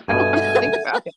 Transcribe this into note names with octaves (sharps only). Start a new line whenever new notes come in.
G2 B2 A4 E5 F#5 G#5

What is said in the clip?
I don't have to think about it.